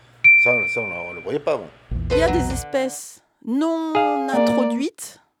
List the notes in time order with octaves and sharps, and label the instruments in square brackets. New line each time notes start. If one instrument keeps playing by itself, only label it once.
[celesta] D7
[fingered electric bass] A#1 E2
[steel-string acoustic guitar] A4 B4 C5
B2 F#3
D3
[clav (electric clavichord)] G#4 F5
[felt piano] A#3 [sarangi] D5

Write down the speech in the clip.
Ça, ça on ne le voyait pas, bon. Il y a des espèces non introduites